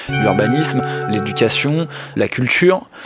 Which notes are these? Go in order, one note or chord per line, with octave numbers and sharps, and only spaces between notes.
C#3 F#4 A4 F#5 G5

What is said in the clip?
l'urbanisme, l'éducation, la culture,